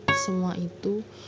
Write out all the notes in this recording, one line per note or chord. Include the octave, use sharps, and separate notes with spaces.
C#5